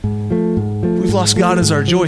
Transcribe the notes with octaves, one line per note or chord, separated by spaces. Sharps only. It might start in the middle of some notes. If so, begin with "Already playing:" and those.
G#2
F3 A3
G#2
F3 A3
G#2
F3 A3
G#2
F3